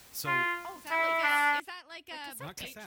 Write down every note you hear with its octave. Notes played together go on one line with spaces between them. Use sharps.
F4
E4
D4